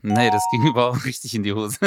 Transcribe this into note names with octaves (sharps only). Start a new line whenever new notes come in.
F#5
A#5
F#5
A#5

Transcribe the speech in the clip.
Nee, das ging überhaupt richtig in die Hose.